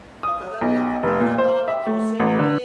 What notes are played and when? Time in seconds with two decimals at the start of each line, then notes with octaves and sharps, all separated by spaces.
0.23 D#6
0.61 B1
1.03 F1
1.20 A#2
1.38 C5
1.68 E5
1.86 A3
2.20 A1
2.39 D3